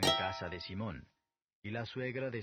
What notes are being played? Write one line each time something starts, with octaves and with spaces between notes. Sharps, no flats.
E5 G5 A#5